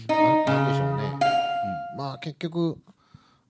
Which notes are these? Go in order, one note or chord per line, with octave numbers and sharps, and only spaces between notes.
D#4
C#3
F5